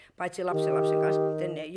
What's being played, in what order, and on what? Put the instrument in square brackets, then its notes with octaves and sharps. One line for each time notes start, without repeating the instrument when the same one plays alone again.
[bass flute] D#3 [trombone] G4